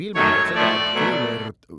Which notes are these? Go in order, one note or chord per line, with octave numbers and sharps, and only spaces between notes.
F#2 D#3 F#3 A3 C#5
A2 F3 A3 D5
B2 F#3 A3